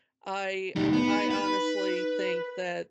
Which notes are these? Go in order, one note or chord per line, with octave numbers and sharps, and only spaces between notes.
D2 G3 D#4
B3
B4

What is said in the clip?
I I honestly think that